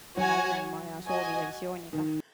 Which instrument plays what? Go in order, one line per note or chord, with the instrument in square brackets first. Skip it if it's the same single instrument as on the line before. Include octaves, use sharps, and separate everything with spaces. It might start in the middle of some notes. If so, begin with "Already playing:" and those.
[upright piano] F#3 [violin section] F#4 C#5 G#5
[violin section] F#4 D#5 G#5
[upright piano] D#3